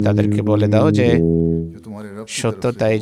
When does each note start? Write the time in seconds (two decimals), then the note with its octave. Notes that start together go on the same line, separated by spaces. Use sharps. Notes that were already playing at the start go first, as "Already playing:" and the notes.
Already playing: G#2
0.41 G#2
1.05 E2